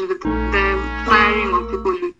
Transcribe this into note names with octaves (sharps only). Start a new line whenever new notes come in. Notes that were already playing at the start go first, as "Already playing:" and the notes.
A#1 A3 C#4 D#4
A#3 C#6 E6 F#7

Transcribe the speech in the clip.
the firing of people